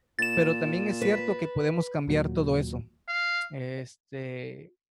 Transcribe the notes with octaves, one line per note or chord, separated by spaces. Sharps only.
A#2 A6 E7
B4
D#2 A#2 F#3
F5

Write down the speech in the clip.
Pero también es cierto que podemos cambiar todo eso. Este,